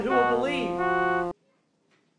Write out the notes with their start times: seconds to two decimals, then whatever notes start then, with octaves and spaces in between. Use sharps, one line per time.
0.10 B2 F#4
0.45 F3
0.79 F#4